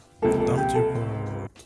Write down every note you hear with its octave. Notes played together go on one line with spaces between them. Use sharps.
C#2 C3 F3 A#3 A4
A4
G4
A4